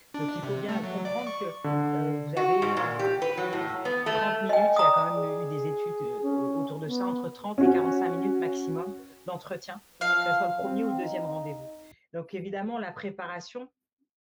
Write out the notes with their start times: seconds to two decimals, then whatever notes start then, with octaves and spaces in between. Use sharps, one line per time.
0.14 D4
0.43 C3
0.69 A3
0.84 F#3
1.05 D5
1.27 C#6
1.64 D3
2.37 F#4
2.62 G#2
2.77 A#2
2.99 G4
3.22 B4
3.37 F#3
3.53 A2
3.85 B3
4.06 A3
4.49 D#5 G5 G#5
4.76 D5 A#5 D#6
5.15 G#4
6.22 C#4
6.86 B3
7.58 C#4 F#4
10.01 F3 F5
10.62 C4
11.01 D#4